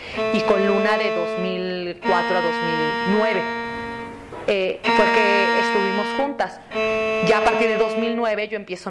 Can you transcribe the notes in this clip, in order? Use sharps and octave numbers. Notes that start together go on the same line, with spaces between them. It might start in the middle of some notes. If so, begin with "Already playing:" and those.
A3
A#3
A#3
A3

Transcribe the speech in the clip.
y con Luna de 2004 a 2009. Eh, fue que estuvimos juntas. Ya a partir de 2009 yo empiezo